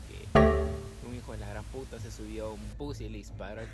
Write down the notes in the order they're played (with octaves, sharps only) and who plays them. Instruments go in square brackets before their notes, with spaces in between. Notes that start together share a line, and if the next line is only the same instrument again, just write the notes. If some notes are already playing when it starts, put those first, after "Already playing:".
[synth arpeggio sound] D2 A3 G4 C#5 A#6